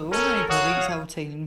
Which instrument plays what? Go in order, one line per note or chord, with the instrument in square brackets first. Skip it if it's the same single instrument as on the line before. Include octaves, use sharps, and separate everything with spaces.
[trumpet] C#4 [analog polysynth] A4 A#4
[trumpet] F#4 [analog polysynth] C#5 F5 D#6